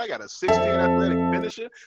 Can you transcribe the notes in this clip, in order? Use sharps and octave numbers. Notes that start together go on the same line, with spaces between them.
F2 A4 E5